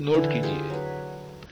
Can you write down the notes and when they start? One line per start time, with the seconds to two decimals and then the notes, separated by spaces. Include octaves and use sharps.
0.14 D3 E3
0.43 F4 G4 G#4
0.70 F#3 B4